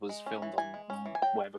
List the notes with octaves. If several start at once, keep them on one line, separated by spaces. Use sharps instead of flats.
G#3
C#4
E3
E3 G#5
G#3
C#4
E3
G#5
F#3 G5